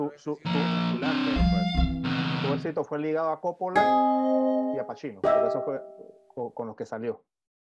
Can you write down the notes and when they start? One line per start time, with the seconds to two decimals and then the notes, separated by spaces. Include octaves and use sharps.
0.45 F3 A#3
1.03 C4 D4
1.36 F3 G3 F5
1.75 E3 C4
2.04 C#2 B2
3.76 C4 G#4 C5 D#5
5.24 G4 D#5 E5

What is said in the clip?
sido espectacular, pero pues... Su éxito fue ligado a Coppola y a Pacino, porque eso fue con, los que salió.